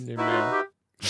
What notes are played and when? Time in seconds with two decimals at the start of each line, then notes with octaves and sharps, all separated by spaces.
0.17 D#4 E4 F#4 B4 E5
0.29 F4
0.52 G4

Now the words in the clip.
Nicht mehr.